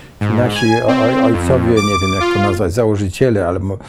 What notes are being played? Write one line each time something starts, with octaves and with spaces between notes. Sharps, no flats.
G#2
G#5
C4
F2
D6
F4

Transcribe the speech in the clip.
ci nasi ojcowie, nie wiem jak to nazwać, założyciele, ale